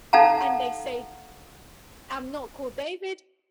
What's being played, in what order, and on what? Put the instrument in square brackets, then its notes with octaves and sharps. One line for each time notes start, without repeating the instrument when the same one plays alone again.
[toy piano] D#4 A4 F5 F#5 A5 A#5